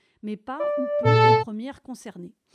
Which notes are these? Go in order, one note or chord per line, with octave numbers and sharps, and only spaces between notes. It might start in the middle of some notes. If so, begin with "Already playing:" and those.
D5
A#2 A4